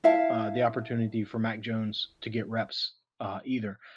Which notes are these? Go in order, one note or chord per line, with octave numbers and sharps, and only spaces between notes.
E4 E5 F5 A5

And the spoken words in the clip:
uh, the opportunity for Mac Jones to get reps uh, either.